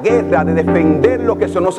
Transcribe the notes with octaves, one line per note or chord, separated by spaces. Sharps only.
F2 D4 G4
F2
F2 D4 G4
F3